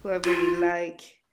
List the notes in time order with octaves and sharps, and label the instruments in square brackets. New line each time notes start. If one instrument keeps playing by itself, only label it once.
[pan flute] F4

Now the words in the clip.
who I really like.